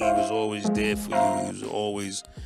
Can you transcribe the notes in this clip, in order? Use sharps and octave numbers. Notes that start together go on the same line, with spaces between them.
E4 C5 E5 F5
F3 G#3
C5 E5 F5 A#5